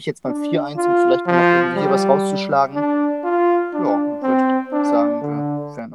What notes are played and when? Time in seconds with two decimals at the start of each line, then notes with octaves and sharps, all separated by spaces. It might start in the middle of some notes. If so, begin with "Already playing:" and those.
0.27 D4
0.76 F4
1.26 F3
1.75 G3
2.74 D4
3.24 F4
3.73 D4
4.23 C4
4.73 D4
5.21 D3